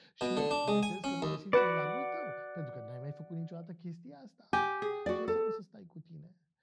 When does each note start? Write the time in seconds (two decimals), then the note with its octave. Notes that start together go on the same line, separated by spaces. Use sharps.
0.21 B2
0.37 D3
0.51 D4
0.68 G#3
0.83 G#5
1.04 C#4
1.22 D#2
1.53 F#4 B4 D5 F#5
4.53 G4 G#5
4.82 G#4
5.06 F#4 D5
5.28 A4